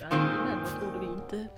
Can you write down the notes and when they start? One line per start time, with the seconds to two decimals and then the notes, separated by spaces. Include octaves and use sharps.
0.11 A#2 D#3 G#3 C4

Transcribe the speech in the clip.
Jajamän, vad trodde vi inte?